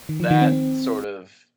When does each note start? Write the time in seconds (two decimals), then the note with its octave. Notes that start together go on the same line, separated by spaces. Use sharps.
0.09 D#3
0.20 F3
0.31 D#3
0.41 C4
0.52 C4